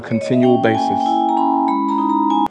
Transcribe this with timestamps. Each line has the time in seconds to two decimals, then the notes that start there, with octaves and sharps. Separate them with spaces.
0.11 C#5
0.21 D#5
0.33 E5
0.43 C#4 G5
0.64 G5
0.75 A#3 G#5
1.00 G5
1.06 E4 G#5
1.29 A#5
1.37 C#4 B5
1.68 G#3 B5
1.89 A#5
1.98 D#4
2.10 A#5
2.30 B3 G#5